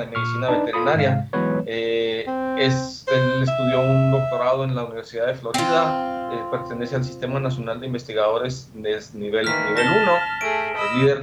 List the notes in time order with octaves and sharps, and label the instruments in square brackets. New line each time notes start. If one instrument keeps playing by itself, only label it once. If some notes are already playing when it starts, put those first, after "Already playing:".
[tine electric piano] A#2 C#6 F6
D4 D#4 B4 D5 A5
F4 A4 B5 D#6
G#2 G#3 F5
E3 F#3 G#3 B3 B4 C#5
[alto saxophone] C4
C5
E5
[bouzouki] C4 F4
[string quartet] D#3 E3 A#3 [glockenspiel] F6 B6
[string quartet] A5 F6 [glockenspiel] A#6 E7 G7
[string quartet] A3 G#4 A4 [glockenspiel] D7
[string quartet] D#5 B5 E6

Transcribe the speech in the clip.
de Medicina Veterinaria. Eh, es, él estudió un doctorado en la Universidad de Florida, eh, pertenece al Sistema Nacional de Investigadores de nivel, nivel 1, es líder